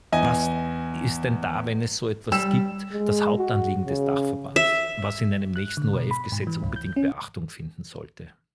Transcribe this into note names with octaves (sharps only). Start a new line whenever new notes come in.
E2 D#5 G#5
G3 E6 E7
G#3
F#4
C#3
E5
F#6
D3
B2
B5
G#2
E3
C#2
G6
C#4